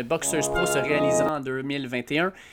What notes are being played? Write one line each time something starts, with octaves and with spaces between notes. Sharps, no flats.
C#2 C#3 G#3
F4 F5
F2 C#3 G#3 B3 D#4 D#5